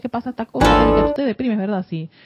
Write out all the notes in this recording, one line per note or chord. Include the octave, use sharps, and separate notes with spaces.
G#1 D#2 E3 F3 D4 A4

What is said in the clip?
que pasa esta cosa Erika tú te deprimes verdad sí.